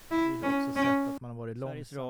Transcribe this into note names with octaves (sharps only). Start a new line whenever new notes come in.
E4
C#4
C#4